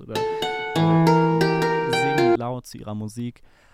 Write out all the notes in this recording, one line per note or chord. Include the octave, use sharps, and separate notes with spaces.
A4
F#5
E3
A#4
G4
A#4
G5
F4